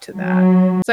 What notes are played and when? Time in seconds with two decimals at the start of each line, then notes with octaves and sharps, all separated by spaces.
0.19 F#3